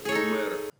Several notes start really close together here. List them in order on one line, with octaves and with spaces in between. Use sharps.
G#4 C#5 A4 D#4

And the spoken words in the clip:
и мэр